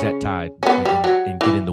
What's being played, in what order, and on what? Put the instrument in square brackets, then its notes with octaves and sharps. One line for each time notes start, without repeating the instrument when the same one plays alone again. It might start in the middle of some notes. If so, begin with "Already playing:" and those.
Already playing: [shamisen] C#3 C#4
C#4
B3
G3
F#3
E3